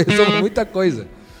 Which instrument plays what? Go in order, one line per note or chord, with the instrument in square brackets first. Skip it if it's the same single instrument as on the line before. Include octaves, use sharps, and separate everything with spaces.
[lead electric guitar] G#3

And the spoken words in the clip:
resolva muita coisa.